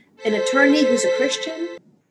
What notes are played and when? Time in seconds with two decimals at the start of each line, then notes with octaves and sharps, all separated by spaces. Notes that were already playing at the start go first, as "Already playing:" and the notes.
0.16 A4 C5 B6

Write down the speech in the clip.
an attorney who's a Christian?